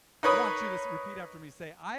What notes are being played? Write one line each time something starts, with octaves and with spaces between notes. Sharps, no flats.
D#4 A#4 B4 C#5 B5 D#6